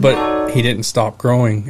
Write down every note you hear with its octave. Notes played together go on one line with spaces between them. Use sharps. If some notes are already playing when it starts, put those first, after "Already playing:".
D#4 F#4 A4 C#5 D5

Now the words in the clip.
but he didn't stop growing.